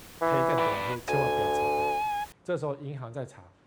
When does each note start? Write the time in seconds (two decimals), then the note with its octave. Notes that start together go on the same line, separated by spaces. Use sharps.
0.21 E3
0.59 B4 D5
1.09 D2 G#5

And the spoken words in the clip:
赔更多，所以千万不要超贷。这时候银行在查，